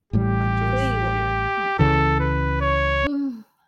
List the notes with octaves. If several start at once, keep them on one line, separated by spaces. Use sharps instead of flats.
A1 A2 G3 G4
C#2 C#3 E3 A4
B4
C#5